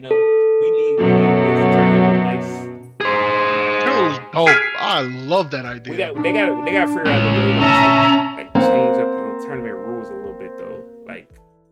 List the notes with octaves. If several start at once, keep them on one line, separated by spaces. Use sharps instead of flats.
A4
F#2 B2 F#3
G#4 C5
F6 G#6 B6 C7 D7 D#7
D4
A1 G#3 C#4
C#4 E5 A5 A#5
A#3 C4 F#5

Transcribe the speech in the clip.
know we need we needed this. The tournament was nice. Tournament was dope. I love that idea. We got bro. they got they got to figure out the way to, to like change up the tournament rules a little bit though. Like,